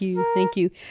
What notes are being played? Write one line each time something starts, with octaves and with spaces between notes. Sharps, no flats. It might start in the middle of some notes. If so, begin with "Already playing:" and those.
A#4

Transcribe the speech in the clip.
you, thank you,